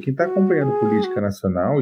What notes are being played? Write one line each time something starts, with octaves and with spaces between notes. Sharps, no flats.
F#4
G#4
F#4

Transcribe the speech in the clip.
Quem está acompanhando política nacional